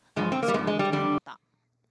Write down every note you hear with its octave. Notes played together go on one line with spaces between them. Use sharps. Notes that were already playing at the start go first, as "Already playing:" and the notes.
G2 F3 G#3
C4
A#3
G3
G2 F3 G#3
G#3
G3
F2 D3 G3